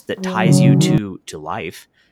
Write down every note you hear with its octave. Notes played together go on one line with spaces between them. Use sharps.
F#3
D#3
C#3
C#3
D#3